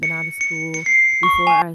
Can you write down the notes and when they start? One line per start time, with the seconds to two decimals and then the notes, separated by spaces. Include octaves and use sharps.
0.03 C#7
0.41 C#7
0.74 C#7
0.86 C7
1.23 C#6
1.47 G#5